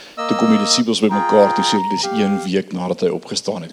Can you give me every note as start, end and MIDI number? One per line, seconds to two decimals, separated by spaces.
0.18 0.80 58
0.18 0.80 75
0.18 0.80 88
1.11 1.76 65
1.11 1.76 68
1.11 1.76 79
1.11 2.03 82
2.04 2.45 67
2.04 2.45 77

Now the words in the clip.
toe kom die disippels bymekaar toe sê dis 1 week nadat hy opgestaan het.